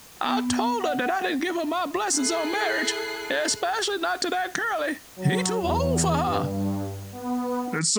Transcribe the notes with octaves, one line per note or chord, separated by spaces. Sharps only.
B3
F#5
E4 G#4 A4 F#6 C7
F#3
E2
G2
B3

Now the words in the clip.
I told her that I didn't give her my blessings on marriage, especially not to that Curly. He too old for her. It's